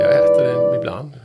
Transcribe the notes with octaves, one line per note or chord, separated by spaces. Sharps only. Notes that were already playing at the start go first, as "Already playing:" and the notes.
Already playing: G#2 E3 B4 D5